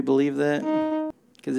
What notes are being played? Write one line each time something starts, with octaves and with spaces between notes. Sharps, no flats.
D#4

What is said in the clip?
believe that? Because